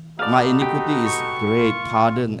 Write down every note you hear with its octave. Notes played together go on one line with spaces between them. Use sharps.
D#4 F#4 A4 B4 D5 F5
G4
C#6
F4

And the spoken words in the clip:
my iniquity is great, pardon.